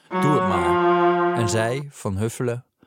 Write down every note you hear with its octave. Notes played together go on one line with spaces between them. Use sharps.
F#3
F3